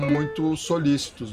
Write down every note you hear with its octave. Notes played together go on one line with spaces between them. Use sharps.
C#5
D4
A4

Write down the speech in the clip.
muito solícitos